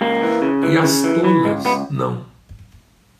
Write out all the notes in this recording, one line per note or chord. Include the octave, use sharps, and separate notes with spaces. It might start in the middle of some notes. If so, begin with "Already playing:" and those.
C#2 A#3
E3
C#3
E3
C#3
E3
E3
C#2 G#3
C#2 B3